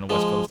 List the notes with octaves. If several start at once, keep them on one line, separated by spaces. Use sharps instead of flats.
F3 G#3